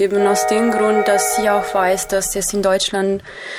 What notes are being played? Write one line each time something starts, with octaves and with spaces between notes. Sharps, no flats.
G#4 A#4 D#5 F#5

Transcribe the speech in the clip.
Eben aus dem Grund, dass sie auch weiß, dass es in Deutschland